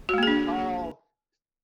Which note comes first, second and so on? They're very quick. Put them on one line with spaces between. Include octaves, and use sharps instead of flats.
F#4 G#3 A#3 G#4 D4